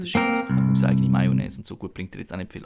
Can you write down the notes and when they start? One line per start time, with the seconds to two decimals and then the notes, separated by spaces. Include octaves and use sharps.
0.15 A#3 C4 A#4
0.50 C2